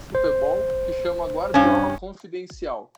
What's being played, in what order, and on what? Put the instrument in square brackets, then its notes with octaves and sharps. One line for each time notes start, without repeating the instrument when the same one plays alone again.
[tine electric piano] C5
[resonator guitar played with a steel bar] G2 C#4